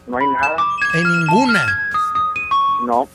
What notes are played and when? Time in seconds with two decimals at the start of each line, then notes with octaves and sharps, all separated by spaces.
0.21 B5
0.43 E7
0.58 D6
0.82 G#6
1.05 F6
1.29 A5
1.49 F6
1.68 G#6
1.94 D#6
2.15 D#6
2.36 D#7
2.51 C#6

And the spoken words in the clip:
no hay nada. En ninguna. No,